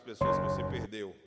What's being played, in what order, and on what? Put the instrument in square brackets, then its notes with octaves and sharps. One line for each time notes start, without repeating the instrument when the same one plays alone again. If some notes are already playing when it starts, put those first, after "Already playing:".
[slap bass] F#1 D#2 [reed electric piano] C#5 C6